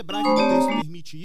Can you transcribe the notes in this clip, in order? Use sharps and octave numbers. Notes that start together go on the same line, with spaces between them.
D4 G#5
A3 C5 B5 C#6 D#6
C4 G4 C#5 D5 A5
A#5
G#3 A#3 D4